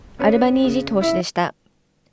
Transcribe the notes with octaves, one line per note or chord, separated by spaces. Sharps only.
B3 C#4
C#3
E4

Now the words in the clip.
アルバニージ党首でした。